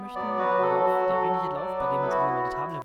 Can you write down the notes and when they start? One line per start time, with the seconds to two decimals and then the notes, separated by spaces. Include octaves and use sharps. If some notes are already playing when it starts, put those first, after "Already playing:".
Already playing: B3
0.15 F#3 D5
0.34 D5
0.38 F#4 B4
0.55 F#4
0.62 F#3 A4
0.85 F#3 F#4
1.09 F#3 A4
1.32 F#3
1.56 F#3 D5
1.79 B3 B4
2.02 E4 A4
2.10 F#4
2.26 E4
2.50 E4